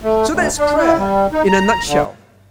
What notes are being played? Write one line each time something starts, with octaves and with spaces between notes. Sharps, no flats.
A3
D2
D4
E4
G3
D#4
A#5
D3